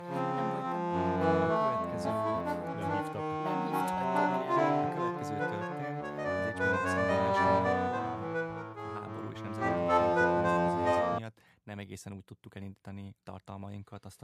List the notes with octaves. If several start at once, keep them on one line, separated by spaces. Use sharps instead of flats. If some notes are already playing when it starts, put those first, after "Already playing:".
Already playing: F3
C#3
C4
F3
F3
F#2
E3
A3
F2
A3 C#4
E4
F2
D4
E3
C#4
C#4
D#3 D4
D#3
F#3
F#3 C#4
C3
D4
C3
F4
D3 E4
F3
F4
D3
F3 B4
C#5
D3
D5
D2
C#5
D#5
F#2 D5
F#2
B4
C5
F#2 C#5
D5
G3 D#5
F#2 D5
B3 D5
A2 C5
E3
B4
A2
A#4
A2 G#4
A2
A2
F2 G4
F3 A4
F2 B4
F3 C5
F2
D#5
A#3